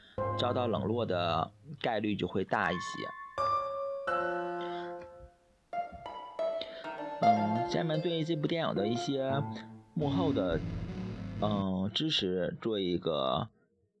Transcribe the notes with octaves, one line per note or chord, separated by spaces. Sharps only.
G#2 C5
C6 C#6 A6
C#5 D6
F3 E6 F#6
F5
B5
E5
D#3
D4
F5
F3
F4
C5
F4
F5
A2
D#1 A#1 G#2 C#4
E1 A1 F#2 E3
A2 F#3
G#1
A2 E3